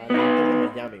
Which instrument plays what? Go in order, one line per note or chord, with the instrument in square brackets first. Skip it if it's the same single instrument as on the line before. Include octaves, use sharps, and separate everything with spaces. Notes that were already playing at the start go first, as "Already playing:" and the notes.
[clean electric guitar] B3
D#4
B4